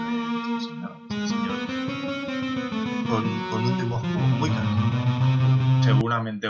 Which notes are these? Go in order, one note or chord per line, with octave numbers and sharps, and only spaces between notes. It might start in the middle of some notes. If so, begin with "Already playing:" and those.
Already playing: A#3
G#3
A#3
B3
C4
C#4
C#4
C4
C4
B3
A3
B3
A#3
F#3
F3
C3
A#2
A2
G#2
A#2
B2
B2
C3
C3
C3